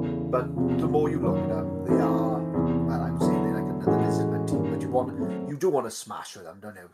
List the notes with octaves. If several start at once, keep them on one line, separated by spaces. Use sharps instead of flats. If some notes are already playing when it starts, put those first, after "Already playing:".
Already playing: E2 C#3 E3 A3
E2 C3 F3
F#2 D#3 F#3 A#3
E3 A3 C4 D#4
E2 C3 E3
D3 F#3 B3 E4 A4
A2 E3 G#3 C#4 F#4
G2 D#3 G3 A#3 C#4
F#3 A3 C4